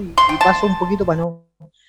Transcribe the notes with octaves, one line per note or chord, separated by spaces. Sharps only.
C6
G5
A5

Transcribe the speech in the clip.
y, paso un poquito para no,